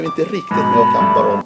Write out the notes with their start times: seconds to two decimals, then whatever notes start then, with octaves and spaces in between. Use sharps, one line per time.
0.06 D6
0.51 G#2 B2 B5
1.00 G2 A3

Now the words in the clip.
vi inte riktigt med och kampar om,